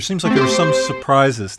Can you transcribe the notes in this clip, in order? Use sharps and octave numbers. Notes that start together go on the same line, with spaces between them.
A3
C4
G4
C5